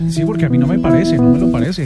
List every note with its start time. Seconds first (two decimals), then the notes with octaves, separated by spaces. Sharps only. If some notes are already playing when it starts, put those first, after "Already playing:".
Already playing: E3
0.17 E4
0.50 B3
0.85 E4
1.19 B3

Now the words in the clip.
Sí, porque a mí no me parece, no me lo parece.